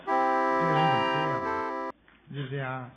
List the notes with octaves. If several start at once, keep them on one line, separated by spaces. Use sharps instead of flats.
C4 E4 G4
G5 A#5
A4 C5